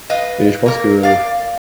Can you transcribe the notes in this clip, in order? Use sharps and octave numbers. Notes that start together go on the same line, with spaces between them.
B4 D#5 F5
A#3 A#4
D5 F5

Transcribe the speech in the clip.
et je pense que